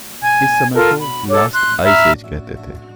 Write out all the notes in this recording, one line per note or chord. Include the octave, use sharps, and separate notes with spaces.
G#5 G#6
F4 A4 A#4
B5
A4 C#5 D6
C6 F#6
E5 A#5 B5 F6